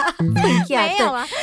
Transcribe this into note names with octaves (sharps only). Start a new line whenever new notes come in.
E3
A2
F3